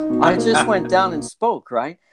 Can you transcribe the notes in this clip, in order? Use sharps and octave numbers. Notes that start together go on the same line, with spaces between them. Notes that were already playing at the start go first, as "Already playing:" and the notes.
Already playing: D#4
B2
A#3